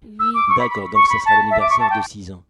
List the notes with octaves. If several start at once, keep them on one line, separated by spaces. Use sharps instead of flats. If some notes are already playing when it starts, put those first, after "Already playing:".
E6
D6
C#6
B5
B5
C#6
B5
A5
E5
D6
C#6
A5
G5